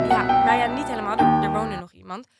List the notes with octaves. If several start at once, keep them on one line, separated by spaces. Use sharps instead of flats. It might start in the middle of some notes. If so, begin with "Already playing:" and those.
Already playing: C2 B2 D#5 E5
F#5
G5
A5
D#2 D#3 G5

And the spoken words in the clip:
ja, nou ja, niet helemaal. Er, er woonde nog iemand.